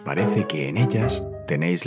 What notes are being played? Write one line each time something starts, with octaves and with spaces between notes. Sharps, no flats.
G#3 E4 A4 B4 E5 F#5
C#5
G3 E4 G4
D2 G2 C#3 G4 D#5 E5